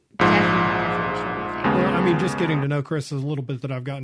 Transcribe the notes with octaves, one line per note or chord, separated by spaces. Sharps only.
A#1 G#2 F3
D#2 C#3 G#3 B3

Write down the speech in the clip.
definitely, definitely restored my faith. Well, I mean, just getting to know Chris is a little bit that I've gotten